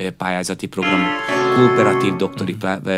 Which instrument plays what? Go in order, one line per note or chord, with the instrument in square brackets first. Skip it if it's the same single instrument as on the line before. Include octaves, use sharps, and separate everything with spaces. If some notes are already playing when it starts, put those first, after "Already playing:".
[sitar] G3 [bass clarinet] D4 [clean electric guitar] F4 [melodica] A4 C#5 C6
[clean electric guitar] C3 D#3 A3 [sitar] C#4 [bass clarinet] F#4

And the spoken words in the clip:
pályázati programok, kooperatív doktori uh-huh.